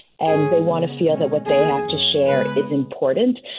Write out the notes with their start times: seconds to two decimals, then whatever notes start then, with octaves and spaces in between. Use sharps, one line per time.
0.27 G#2 G#3 C#4 G#4
0.67 C#3 B3
1.06 B2 G#3 C#4
1.46 D#2 D#3 B3 G#4
1.86 F#2 F#3 C#4
2.26 C#3 G#3 B3 B4